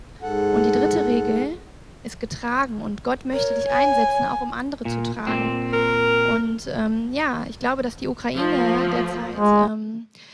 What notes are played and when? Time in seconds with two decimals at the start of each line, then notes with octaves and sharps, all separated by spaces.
0.22 G#2 A4 F#5
3.33 A#4 C#5
3.66 G#5
4.85 A#2
5.27 A#2 C4
5.73 A#4
8.35 F3 A3
9.34 G#3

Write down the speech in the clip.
Und die dritte Regel ist getragen und Gott möchte dich einsetzen, auch um andere zu tragen. Und ähm, ja, ich glaube, dass die Ukraine derzeit ähm,